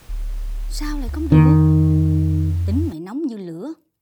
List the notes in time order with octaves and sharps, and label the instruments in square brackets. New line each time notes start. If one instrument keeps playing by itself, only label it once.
[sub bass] D1
D2
[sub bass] F2 [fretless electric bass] D#3